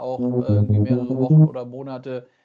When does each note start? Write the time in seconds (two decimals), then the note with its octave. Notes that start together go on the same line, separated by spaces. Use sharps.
0.18 B2
0.48 G#2
0.69 G#2
0.90 B2
1.10 C3
1.30 D#3